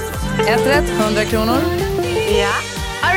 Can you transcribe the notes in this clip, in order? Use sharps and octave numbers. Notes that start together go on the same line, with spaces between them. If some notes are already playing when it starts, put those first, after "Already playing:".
F2 D3 G3
A4
A4
F4
E4
F4
G4
F4
A4
A#4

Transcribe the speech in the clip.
Ett rätt, 100 kronor. Ja. Yeah.